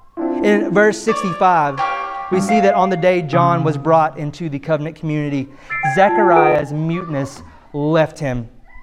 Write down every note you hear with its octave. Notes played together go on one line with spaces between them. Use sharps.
C4 D4 E4 F4
C#5 D5
A#3 D4 G4 C#5
G2
F5
C#3
E6 A6 C7 D7
G5 G#6
F4 A5
G#4 B4 F#5 A#5 D#6 D7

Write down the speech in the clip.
In verse 65, we see that on the day John was brought into the covenant community, Zechariah's muteness left him.